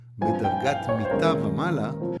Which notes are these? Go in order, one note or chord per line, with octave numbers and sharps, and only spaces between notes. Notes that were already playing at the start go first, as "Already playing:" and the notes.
G2 F3 C4 G#5
G5
F5
C#5
C5
D#2 D#3 G#3 C#4 A#4
F3 C4